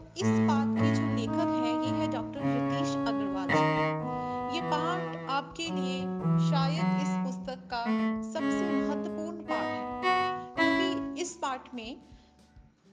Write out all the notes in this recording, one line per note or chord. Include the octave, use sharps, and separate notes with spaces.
A2 A3
A2 C#4
D#4
A2
C#3 C#4
D#3
B3
E3
F#3
E3
F#3
A3
G#3 C#4
B3 D#4
F#4
C#4 E4